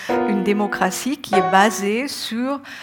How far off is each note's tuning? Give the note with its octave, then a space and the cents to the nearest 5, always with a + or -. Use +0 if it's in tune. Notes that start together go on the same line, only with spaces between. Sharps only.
B3 +0 F4 +0 A#4 +0
F#4 +0 C#5 +0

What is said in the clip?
une démocratie qui est basée sur